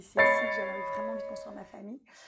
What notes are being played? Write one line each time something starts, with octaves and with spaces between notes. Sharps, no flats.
C#5 D#5 B5 A6 C7 C#7